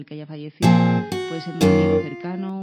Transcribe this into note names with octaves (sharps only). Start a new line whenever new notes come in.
A#2 F3 C4 G#4
F#4
F#2 D#3 A#3 F4